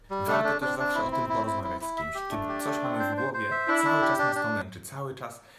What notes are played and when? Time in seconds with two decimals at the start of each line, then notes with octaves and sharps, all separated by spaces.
0.11 G3
0.27 A3 D4
0.44 D4
0.61 C4 D4
0.79 D4
0.95 E4
1.12 E4
1.29 E4
1.47 E4
1.64 E4
1.81 E4
1.97 E5
2.15 G4
2.31 A3 D4
2.49 G4
2.66 A3
2.83 C4
3.00 C5
3.17 C5
3.34 C5
3.51 E5
3.68 D4 E4
3.85 D4
4.02 G4
4.19 D4
4.36 D4